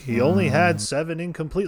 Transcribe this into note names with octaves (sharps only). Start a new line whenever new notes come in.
G#2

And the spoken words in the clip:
He only had seven incomplete.